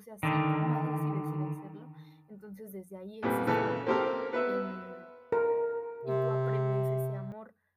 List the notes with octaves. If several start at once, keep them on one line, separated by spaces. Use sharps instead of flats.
D3 D#3
F2 A#2 G3 B3
A#2 C#3 E3 A4 B4 A5
A#3 C4 G4 A4 A#4
B3 B4 E5 E6
A#4
C3